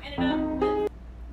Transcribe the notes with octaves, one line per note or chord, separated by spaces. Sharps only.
F2
D#4
G#4